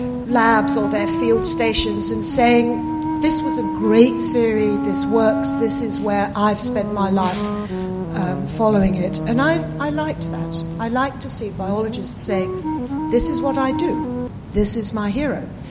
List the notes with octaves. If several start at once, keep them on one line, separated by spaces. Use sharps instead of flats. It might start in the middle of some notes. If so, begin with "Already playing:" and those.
Already playing: B3
C#4
E4
F#4
E4
D#4
E4
C#4
D#4
E4
E4
D#4
C#4
B3
G#3
F#3
G#3
G#3
F#3
E3
C#3
D#3
C#3
D#3
E3
F#3
A3
B3
F#4
D#4
B3
C#4
D#4
E4
D#4
D#4
B3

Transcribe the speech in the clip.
labs or their field stations and saying, This was a great theory, this works, this is where I've spent my life um, following it. And I, I liked that. I liked to see biologists saying, This is what I do, this is my hero.